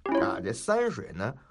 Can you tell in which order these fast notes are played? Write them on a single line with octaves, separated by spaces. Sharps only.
G4 C#4 E4 C#5 F4